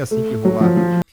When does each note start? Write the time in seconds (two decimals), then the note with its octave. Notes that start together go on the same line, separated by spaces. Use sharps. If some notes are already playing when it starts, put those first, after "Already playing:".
0.11 A3
0.45 F#3
0.61 F3
0.77 F3